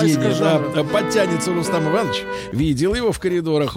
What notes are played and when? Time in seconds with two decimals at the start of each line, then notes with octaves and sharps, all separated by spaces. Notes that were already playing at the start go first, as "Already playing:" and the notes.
0.13 D#3 D#5
0.51 C5
0.89 B3 A4
1.27 A3
1.65 G3 B4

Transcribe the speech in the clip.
жанра. Да. Подтянется Рустам Иванович. Видел его в коридорах.